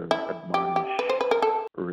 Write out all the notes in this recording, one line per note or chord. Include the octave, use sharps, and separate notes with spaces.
E4
G4
G4
B4
C5
B4
A#4
A4